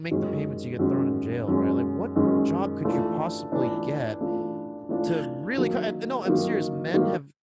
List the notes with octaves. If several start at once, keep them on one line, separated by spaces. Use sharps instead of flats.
F#2 D#3 G#3 C#4
F#2 D#3 G#3 C#4
F#2 D#3 G#3 C#4
F#2 D#3 G#3 C#4
E3 A3 D4 F4
E3 A3 D4 F4
E3 A3 D4 F4
E3 A3 D4 F4
D#3 F#3 A#3
D#3 F#3 A#3
D#3 F#3 A#3